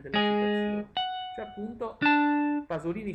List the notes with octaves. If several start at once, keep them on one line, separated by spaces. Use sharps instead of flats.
G#3 G#4
F#5
D4 A5